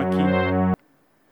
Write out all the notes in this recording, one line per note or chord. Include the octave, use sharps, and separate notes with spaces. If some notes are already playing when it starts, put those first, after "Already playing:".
Already playing: F#2 F#3
C5